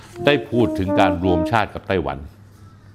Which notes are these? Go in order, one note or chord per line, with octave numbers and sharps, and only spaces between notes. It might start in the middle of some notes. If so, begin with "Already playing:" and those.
F4
D#4
D4
D#4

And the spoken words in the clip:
ได้พูดถึงการรวมชาติกับไต้หวัน